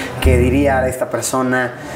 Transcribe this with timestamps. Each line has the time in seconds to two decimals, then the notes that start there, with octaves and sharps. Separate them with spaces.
0.24 D#2 A2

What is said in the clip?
que diría esta persona.